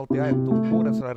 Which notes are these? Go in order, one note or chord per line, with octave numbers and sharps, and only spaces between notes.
C3
C3
A3
A3